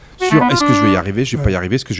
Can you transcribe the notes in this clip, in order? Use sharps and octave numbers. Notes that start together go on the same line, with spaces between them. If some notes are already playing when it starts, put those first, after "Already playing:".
F#4
A3
B3
F4
D4